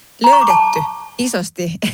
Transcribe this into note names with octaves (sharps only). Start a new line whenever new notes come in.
A#5
C#6
D6
A5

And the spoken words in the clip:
löydetty– isosti